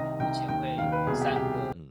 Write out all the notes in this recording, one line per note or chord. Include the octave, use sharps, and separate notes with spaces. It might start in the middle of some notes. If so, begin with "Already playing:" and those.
Already playing: C2 C3 D#3 D#5
C2 C3 D#3 G5
D#2 D#3 G5
D#2 D#3 F5
B4
C2 B2 G#4
G4
C2 B2 G4